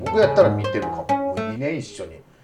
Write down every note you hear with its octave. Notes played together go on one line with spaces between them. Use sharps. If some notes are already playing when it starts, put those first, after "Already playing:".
A4
C#3
G#2
C5
E2
C#4
A3